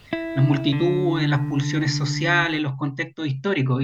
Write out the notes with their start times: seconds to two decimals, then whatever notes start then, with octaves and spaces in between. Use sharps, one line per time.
0.13 E4
0.73 D3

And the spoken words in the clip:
las multitudes, las pulsiones sociales, los contextos históricos.